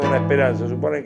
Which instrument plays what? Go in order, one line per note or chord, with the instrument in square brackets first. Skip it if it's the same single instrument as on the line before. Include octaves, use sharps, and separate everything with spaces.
[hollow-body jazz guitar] G#2 E3 D5 B5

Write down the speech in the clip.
una esperanza, suponen